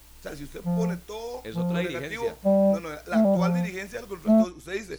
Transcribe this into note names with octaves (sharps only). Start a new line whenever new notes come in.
F3
F3
G3
A3
G3
F3
A3